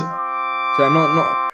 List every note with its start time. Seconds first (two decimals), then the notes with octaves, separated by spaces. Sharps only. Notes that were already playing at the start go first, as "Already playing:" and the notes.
Already playing: C4 F4
0.13 D6